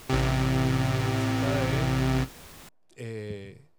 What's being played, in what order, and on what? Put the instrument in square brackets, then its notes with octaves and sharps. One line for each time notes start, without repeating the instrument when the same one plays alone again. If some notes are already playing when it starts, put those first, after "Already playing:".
[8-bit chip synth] A1 C3